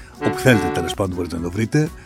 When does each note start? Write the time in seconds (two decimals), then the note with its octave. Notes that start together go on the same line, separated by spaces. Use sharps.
0.21 D3 F#4
0.52 D3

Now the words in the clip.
όπου θέλετε τέλος πάντων μπορείτε να το βρείτε.